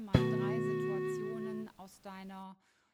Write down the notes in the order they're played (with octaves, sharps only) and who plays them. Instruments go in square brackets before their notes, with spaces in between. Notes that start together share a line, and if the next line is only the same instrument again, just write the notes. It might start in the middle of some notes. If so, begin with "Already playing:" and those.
[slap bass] B2 D#3 A3 [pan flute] F#4